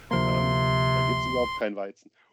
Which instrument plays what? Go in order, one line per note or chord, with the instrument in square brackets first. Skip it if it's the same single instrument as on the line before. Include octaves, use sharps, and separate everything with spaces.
[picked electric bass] D2 F3 A#3 [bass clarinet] C3 [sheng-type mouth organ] C6